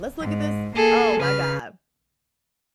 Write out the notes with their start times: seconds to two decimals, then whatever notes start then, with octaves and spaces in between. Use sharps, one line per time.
0.21 G#2
0.74 A#3 G#4 A4
1.21 C#3 B4 F6